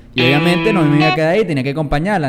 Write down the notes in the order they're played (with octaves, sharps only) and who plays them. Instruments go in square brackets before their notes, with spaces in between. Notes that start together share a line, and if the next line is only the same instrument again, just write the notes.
[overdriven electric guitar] E3
F#4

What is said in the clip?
Y obviamente no me iba a quedar ahí, tenía que acompañarla.